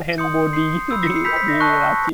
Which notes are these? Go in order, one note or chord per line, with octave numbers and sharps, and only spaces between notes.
C6 D#6 G6 C#7
C6 D#6 G6 C7
B5 E6 G6
C#7
C7
B5 E6 G6 B6
B6
A#6
A5 C#6 F#6